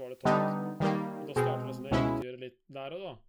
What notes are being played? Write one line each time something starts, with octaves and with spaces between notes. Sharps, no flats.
D3 G3 B3 D#4
D#3 G3 A#3
B2 G#3 C4
C#2 B2 G#3 C#4 E4